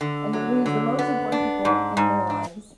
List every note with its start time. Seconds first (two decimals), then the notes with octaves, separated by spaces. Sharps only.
0.01 D3
0.33 F#3
0.66 D3
0.99 B3
1.32 D4
1.65 G#2
1.97 G#2
2.30 D4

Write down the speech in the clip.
and they lose the most important people in their lives